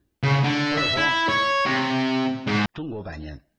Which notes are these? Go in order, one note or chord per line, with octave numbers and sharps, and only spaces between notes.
C#3
D3
E5
E4
C#5
C3
G#2